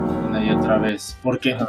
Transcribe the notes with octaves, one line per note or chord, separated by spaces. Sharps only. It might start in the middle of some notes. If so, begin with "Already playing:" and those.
Already playing: E1 D#2 D#3 F#3
E1 D#2 D#3 F#3